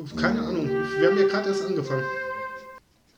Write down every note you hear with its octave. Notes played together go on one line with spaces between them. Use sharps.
D#2
G4
C5